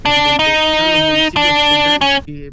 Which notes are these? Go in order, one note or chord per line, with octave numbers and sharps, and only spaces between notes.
D4
D#4
D4
C#4